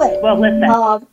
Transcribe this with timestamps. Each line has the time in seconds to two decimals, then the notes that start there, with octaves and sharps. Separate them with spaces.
0.01 F#4 D5
0.29 A3
0.56 C4